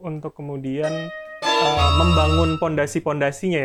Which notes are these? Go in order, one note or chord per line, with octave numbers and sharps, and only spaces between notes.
D#5
E4 A#4 D5 A5
E2 A#5 C#6 D#6 E6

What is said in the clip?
untuk kemudian uh, membangun pondasi-pondasinya